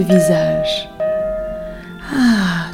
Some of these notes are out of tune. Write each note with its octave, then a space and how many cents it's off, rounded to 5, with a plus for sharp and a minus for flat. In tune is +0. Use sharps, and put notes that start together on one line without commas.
D#5 -5
D#5 +15